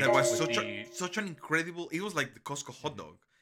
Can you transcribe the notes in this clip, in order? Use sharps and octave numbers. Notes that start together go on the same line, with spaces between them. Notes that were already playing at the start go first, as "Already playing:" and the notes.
F4 D5 D#5 G#5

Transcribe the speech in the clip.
that was such the, a such an incredible. It was like the Costco hot dog.